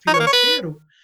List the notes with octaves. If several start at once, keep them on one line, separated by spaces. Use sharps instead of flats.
D#4
C#5
A#3
C#5
B4